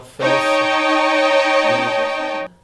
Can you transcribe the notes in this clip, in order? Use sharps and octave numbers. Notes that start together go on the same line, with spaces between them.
D#4 C#5 D#5 G5 A5